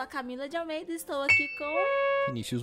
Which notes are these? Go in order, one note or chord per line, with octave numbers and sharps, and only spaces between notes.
C#7 E7
C#5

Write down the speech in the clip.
a Camila de Almeida e estou aqui com Vinícius